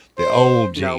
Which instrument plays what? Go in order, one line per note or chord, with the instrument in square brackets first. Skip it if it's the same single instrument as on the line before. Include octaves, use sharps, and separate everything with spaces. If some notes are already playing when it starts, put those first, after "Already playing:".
[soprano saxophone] C5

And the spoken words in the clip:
The old No.